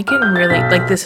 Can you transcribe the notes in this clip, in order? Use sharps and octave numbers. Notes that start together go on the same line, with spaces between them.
F6
G6
A6
B1 B6
B6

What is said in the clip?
can really like this